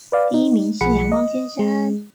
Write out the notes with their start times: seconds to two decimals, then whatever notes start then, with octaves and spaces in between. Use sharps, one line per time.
0.12 B4 D5 F5
0.34 D#4
0.81 B1 F3 G#4 F#5 B5 C#7
1.12 D#5
1.59 G#3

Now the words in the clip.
第一名是《阳光先生》。